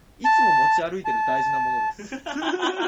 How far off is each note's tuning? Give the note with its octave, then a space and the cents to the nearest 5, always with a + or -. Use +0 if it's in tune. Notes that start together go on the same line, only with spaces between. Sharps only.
A5 +0
A5 -20